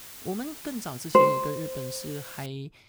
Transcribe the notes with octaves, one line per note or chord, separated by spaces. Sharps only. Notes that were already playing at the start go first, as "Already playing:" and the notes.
C5